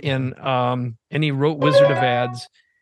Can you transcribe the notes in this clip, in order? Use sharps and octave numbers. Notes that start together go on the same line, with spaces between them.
C5
C#5
E4
F#4